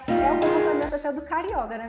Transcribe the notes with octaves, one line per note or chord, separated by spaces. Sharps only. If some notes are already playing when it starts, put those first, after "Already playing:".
G3 D#4 F4
D#3 G#3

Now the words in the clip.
É o comportamento até do carioca, né?